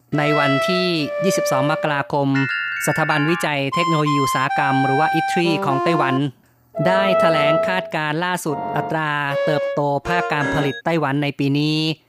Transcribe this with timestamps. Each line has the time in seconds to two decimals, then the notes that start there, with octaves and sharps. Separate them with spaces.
0.17 E5
1.04 D5
2.35 F6 F#6 A6 A#6 C7 E7
2.49 F6 F#6 G#6 A6 F7
2.72 G6 C#7
2.90 A6
3.09 G#5 C6 F6 G#6 D7 F7
3.28 D6
3.72 C6
4.06 C6
4.50 G5
5.44 G3
5.68 F4
6.77 F2 A#3 G#4 E5
8.49 F#1 G#2 D3 A3 F5 A#5
9.31 C#5
10.05 F4 A#4 C#5 F5
10.41 B2 D3 D#3 G3 B3 C#4 G#6